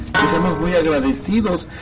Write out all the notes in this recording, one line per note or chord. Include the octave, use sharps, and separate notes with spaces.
F#3 G#3 A3 F#6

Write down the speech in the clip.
que seamos muy agradecidos,